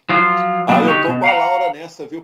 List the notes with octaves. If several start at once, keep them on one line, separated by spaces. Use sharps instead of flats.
F3 F#3 F4
B2 F#3 A#3 B3 D4
D3 D#4 G4 C#5
B2
F5 F#5 A#5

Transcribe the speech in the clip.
Ah, eu tô com a Laura nessa, viu?